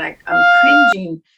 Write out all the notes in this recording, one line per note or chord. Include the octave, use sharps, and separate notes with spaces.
F5